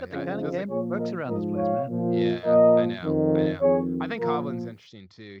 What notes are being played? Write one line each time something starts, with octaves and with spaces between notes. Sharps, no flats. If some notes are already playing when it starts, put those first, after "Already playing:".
F2 C#3 F3 C#4 F4
D#4 G#4
A#2 F3 G#4 C#5
A#4 D#5
G#2 F3 A#4 D#5
C#5 F5
A#2 F3
A#2 F3 A#4 D#5
F2 D#3
F2 D#3 G#4 C#5
A#2 F3 F4 A#4